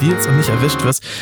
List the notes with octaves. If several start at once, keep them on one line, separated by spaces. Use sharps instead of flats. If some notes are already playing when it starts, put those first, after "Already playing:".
Already playing: G#2 F#3
A#3 A#4
D#2 C#3 F#3 C4 C5